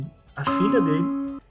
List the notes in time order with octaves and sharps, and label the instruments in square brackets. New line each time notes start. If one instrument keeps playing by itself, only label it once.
[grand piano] C#4 [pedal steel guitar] C6 D#6 E6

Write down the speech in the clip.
a filha dele